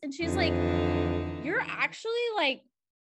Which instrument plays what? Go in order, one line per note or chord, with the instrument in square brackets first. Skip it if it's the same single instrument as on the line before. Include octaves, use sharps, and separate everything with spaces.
[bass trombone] F2 [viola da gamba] D3 E3 D#4